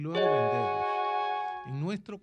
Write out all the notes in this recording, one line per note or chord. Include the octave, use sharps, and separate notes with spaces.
F#4 G#4 C#5 D#5 G#5